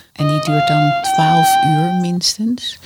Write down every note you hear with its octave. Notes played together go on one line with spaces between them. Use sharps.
D#5
F5
G5